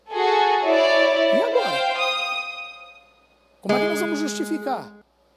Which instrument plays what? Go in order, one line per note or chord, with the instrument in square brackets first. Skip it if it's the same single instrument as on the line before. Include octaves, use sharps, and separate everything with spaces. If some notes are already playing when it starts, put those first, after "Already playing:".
[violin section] F#4 G#4 A4
E4 C#5 D5
E4
C5 F5 G5
D#6
[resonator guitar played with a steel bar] G#3